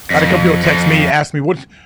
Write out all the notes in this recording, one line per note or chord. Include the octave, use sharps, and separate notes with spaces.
F2
F2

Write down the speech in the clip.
I had a couple people text me, ask me what